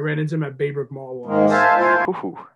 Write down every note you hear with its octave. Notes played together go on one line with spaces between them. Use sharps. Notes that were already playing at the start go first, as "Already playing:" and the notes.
G#2 D#3 G#3 A#3
C5 E5 F5 G#5 A5
E4 F4 C5 G#5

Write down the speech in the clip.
ran into him at Baybrook Mall once. Um,